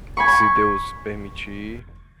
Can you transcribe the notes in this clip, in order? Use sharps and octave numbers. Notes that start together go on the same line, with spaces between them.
G#5 B5 C#6